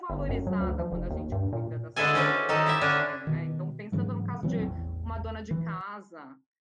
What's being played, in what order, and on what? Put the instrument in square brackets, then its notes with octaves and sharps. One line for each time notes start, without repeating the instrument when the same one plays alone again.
[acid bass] G1
F#2
F#3
D2
F3
F1
D#2
G2
A#2
[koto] D3 G#3 E4 G#4 A4 G#5
C#4 F#4 B4 C5 D5
D#3 D#4 A4
E4 G4 E5
D3 C#4 D4
[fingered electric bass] B2 D#3
G#2 C#3 E3 F#3
B2 E3 F#3 C4
A1 E2
E3